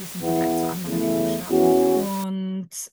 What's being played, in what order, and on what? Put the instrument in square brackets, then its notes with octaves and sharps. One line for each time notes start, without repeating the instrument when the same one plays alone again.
[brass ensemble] E2 E3 B3 E4
E2 C#3 A3 E4
E2 E3 C#4 F#4